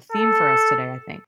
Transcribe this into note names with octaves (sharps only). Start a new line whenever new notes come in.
A4